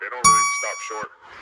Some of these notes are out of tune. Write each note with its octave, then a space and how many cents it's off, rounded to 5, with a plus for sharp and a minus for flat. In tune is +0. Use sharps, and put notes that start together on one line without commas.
C#6 +40